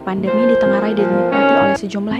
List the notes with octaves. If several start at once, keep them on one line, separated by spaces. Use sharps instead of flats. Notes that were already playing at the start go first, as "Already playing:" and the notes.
Already playing: C3 D#3
A#2 F3 C5
A#2 F3
A#2 F3
C3 D#3 C#4